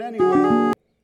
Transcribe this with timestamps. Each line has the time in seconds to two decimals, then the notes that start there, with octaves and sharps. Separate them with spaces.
0.19 F#4 G#4
0.31 D4 G4
0.43 G#4
0.50 A#3